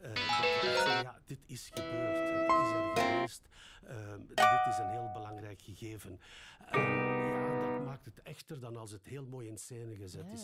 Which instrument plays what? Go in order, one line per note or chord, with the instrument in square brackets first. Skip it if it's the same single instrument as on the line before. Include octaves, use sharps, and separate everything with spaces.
[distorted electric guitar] B3 E4
[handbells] G#5 E6
[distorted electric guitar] A3 E4 [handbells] B4
[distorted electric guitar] G3 F5 [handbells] F#4 D#5
[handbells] C5 A#5 F#6
[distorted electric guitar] C4 [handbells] G#4 F#5
[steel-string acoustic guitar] E3 [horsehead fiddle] E5
[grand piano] C6
[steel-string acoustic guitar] F#3 F4 [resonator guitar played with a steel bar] A#3 C4
[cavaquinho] D#5 F#5 D6
[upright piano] C2 G#4 D6 [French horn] B3 [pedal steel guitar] D#4 G4